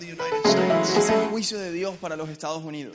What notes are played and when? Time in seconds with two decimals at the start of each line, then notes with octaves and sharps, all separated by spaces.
0.20 B4
0.32 A4
0.44 C#3 F#3 G#3 A3 G#4
0.57 F#3 F#4
0.70 E3 E4
0.89 F#4
0.96 G#3 G#4
1.09 A3 A4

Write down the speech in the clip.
the United States. es el juicio de Dios para los Estados Unidos.